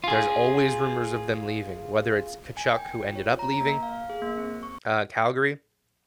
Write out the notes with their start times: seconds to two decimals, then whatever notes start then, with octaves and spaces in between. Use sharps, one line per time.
0.04 F4 G#4
2.57 G#5
2.76 G5
3.00 F4
3.16 C#5
3.39 A#5
3.60 A#3
3.83 F5
4.09 G#4
4.21 A#3
4.38 C4
4.63 C#6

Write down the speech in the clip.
There's always rumors of them leaving, whether it's Tkachuk who ended up leaving uh, Calgary,